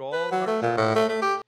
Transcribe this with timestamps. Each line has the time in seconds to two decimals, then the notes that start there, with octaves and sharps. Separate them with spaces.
0.12 B4
0.32 F#3
0.47 A3
0.62 A#2
0.77 A2
0.96 A3
1.09 A3
1.22 G4